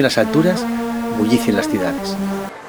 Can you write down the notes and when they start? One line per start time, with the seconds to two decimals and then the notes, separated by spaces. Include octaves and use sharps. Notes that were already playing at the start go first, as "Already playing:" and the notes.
0.22 A3
0.57 B3
0.62 A#3
1.61 D#4
1.70 D4
1.79 C#4
1.98 G3
2.18 G3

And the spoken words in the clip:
en las alturas, bullicio en las ciudades.